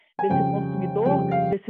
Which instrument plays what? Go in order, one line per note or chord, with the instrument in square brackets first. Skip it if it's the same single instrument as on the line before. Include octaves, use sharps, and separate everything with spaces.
[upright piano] G#5
F2 C#3 G3 G5
F2 C#3 G3 G5
F5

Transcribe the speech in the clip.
desse consumidor, desse